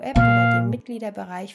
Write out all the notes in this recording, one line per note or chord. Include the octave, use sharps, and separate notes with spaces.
A#2 F5